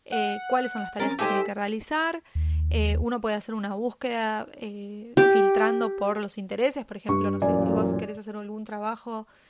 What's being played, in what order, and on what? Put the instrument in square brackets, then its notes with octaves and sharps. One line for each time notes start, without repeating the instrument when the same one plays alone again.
[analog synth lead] F#5
[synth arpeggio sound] F#3 C4 C#4 [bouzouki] A#4 [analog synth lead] A6
[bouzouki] D#4 G4 C5 [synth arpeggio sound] A4 G#5 E6 [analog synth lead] B6
[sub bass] D#2
[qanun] G4
[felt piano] G2 C#6
[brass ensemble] A1 F#2 A#2 [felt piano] D5 G#5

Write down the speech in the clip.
cuáles son las tareas que tiene que realizar. uno puede hacer una búsqueda filtrando por los intereses, por ejemplo, no sé, si vos querés hacer algún trabajo